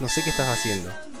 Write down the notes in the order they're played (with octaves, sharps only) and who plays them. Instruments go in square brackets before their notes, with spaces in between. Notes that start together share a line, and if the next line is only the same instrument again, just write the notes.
[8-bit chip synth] A5 G#6 B6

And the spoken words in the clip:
No sé qué estás haciendo.